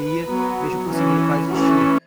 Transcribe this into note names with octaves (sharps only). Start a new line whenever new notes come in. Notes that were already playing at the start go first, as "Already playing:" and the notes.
Already playing: B4
F#3 B3
E3 C#4
E3 A3 C#4 F#4